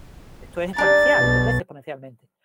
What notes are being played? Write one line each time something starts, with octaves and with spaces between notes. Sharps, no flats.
G3 D4 A#5 A6
B1 B2